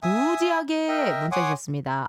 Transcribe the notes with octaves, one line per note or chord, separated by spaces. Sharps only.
E5 G#5 D#6
A#4 D#5 E5 G5
C#5 F#5 G#5 C6 D6 D#6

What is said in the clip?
무지하게 문자 주셨습니다.